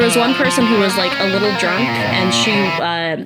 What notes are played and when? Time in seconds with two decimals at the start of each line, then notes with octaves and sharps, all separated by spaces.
0.01 F3
0.12 E3
0.28 F3
0.45 F3
0.61 F3
0.72 A#3
0.78 G#3
0.89 A#3
1.00 C4
1.11 C#4
1.34 A#3
1.44 C4
1.55 A#3
1.66 G#3
1.77 C3
1.88 A#2
1.99 G#2
2.05 C3
2.10 A#2
2.43 C3
2.50 E3
2.54 C#3
2.65 E3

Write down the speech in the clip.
was one person who was like a little drunk and she uh